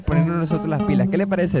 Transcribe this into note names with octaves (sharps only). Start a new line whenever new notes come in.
E3
D#3
G#3
G#3
G3
F#3
G3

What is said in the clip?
ponernos nosotros las pilas. ¿Qué le parece